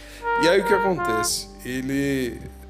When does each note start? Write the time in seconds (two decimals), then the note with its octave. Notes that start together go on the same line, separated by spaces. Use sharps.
0.23 A#4
0.61 A#4
0.98 F4